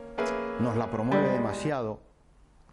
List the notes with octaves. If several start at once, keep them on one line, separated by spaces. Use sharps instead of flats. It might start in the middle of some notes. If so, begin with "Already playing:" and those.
Already playing: A#3 C#4
A#3 C#4 G#4 B4 E5
E2 B2 G3 G#3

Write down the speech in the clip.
nos la promueve demasiado,